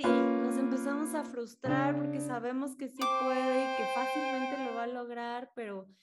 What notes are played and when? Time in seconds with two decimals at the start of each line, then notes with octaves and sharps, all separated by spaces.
0.04 A#3 C#4 F4 B4
1.65 C#3 D4
3.01 C5 G5 D6